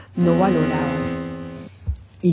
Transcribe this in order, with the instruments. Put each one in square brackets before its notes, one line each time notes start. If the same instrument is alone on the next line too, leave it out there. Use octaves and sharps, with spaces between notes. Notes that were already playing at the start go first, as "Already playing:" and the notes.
[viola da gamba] E2 B3 C4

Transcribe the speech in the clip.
no valorabas. Y